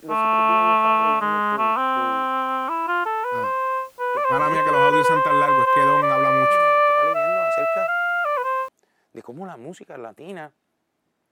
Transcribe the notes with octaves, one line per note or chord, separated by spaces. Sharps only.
A3
G#3
A3
C4
E4
F4
A4
B4
C5
B4
D5
C5
B4
C5
C5
B4
B4
B4
C5
C5
C5
C5
D5
E5
F5
D5
B4
C5